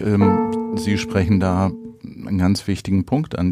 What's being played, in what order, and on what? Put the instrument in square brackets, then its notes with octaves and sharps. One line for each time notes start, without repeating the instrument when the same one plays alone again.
[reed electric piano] A#3 A4